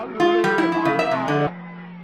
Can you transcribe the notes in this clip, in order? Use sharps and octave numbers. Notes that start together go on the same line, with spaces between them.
F4
G3
E4
E4
C#3
E5
C3
D3